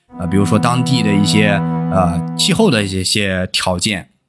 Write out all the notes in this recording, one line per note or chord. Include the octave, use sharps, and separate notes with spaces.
E3 B3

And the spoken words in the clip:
啊、比如说当地的一些呃气候的一些条件，